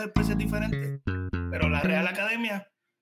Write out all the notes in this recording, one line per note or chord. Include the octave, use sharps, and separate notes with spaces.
A1
C#3
F#2
F2
E2
F#3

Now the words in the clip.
especies diferentes. Pero la Real Academia